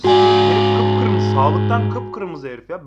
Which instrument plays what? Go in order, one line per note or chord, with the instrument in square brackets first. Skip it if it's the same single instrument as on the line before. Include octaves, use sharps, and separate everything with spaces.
[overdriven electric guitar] G#2 D5 [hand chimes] F#4 G#5